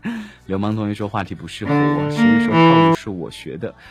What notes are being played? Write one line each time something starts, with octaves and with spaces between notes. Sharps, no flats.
D3
A#3
E3